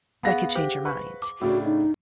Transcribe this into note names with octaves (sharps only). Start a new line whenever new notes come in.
B3 G#4 F5 F#5 F#6 A#6
G4 C5
B4 C#6
D6
A2 C#3 D4 F#4
D#4 D#5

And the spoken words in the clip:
that could change your mind.